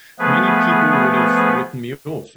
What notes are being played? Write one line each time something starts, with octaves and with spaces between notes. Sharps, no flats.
F3 A3 B3 G#4 B4